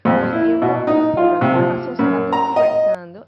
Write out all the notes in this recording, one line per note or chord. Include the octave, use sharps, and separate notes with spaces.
F2
E4
B2
D#4
F4
C3
F3
F#2
A#5
D#5